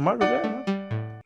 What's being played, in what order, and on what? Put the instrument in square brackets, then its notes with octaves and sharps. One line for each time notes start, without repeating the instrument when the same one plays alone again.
[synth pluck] D#4 [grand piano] D5 F#5
[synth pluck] A3
G3
A2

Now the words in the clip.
Michael Jackson.